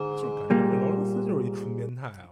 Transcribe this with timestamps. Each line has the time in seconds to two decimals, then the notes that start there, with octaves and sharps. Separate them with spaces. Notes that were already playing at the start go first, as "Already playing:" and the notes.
Already playing: G#2 D3
0.50 A#2 G3 A#3